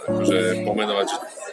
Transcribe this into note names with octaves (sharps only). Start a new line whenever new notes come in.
A2 F#3 A3 D4 F4 C#5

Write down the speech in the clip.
akože pomenovať,